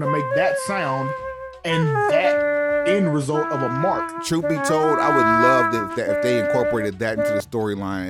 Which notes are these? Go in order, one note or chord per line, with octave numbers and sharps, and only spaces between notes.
C5
C#5
C5
B4
A4
G#4
D4
D4
E4
D4
C#4
D#4
E4
D4
D4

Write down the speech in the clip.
to make that sound and that end result of a mark. Truth be told, I would love if, that, if they incorporated that into the storyline